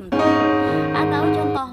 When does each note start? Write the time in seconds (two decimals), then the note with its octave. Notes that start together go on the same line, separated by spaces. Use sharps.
0.12 G#2 C#4
0.19 D#4
0.26 C#4
0.40 G#2
0.67 D#3
0.94 G#2
1.22 G#2